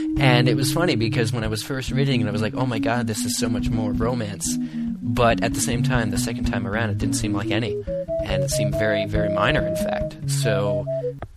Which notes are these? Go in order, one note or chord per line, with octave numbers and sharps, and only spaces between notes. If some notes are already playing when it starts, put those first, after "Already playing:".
Already playing: D#4
C#3
C#3
D#3
C#3 A#3
B3
A#3
C#4
C#4
A#3
B3
B3
D#3
C#3
D#3
F#3
E3
D#3 B3
A#3
F#3
B3
G#3
F#3 C#4
D#3
A#3
C#3 B3
B2
B2
A#2
G#2
A#2 C#4
D#4
E4
G#4
E3 C#5
D#3 E5
D#3
C#3 C#5
C#3 D#5
D#3 E5
E3 D#5
D#3
E3
G#3
D#3
C#3
E5
D#5
E5
B4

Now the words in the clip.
And it was funny because when I was first reading it, I was like, "Oh my god, this is so much more romance." But at the same time, the second time around, it didn't seem like any, and it seemed very, very minor, in fact. So